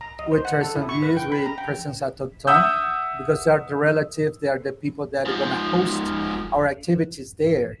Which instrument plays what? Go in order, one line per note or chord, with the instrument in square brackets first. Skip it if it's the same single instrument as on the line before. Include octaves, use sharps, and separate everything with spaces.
[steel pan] A#5
D#5
C5
F#5
A4
E4
C#6
B4
G5
B5
A#5
G5
[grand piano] E5 F#5 D#6 E6 G6
[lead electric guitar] G#2 F3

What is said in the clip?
with Terres en Vue with Présence Autochtone because they are the relatives they are the people that are going to host our activities there.